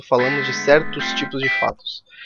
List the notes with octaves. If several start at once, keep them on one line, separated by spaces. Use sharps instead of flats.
D3 G#3 A3 B3
G3 A3 C4 F4
E5 G5